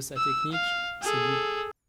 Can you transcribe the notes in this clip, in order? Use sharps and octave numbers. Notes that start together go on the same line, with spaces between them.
E6
F5
G#4 A4